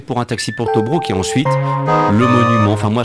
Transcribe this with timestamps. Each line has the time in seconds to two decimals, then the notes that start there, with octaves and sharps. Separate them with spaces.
0.38 A6
0.66 A4 G5
1.45 C#3 C5 A#5 C6
1.87 D#3 B3 D#4 G#4
2.21 G#2 D5 D#6
2.59 G#2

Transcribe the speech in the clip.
pour un taxi Portobrook, et ensuite, le monument. Enfin, moi,